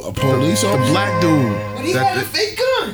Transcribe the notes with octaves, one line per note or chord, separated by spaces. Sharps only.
G#2 C5